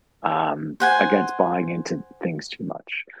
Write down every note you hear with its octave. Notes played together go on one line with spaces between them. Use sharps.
C5 F#5 G#5